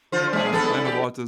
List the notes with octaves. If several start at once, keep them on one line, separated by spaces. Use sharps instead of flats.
D3 F4 C5
G#3 G#4
B3 D4 A4
E4
G4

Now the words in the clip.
Äh, meine Worte